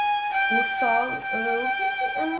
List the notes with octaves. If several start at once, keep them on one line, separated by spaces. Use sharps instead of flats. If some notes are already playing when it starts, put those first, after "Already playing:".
Already playing: G#5
G5
G5
G5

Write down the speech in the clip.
o solo. Uh, o que, que, Eu não